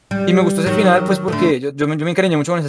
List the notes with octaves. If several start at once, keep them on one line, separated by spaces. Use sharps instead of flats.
G3
D#3 F#3
D3 A3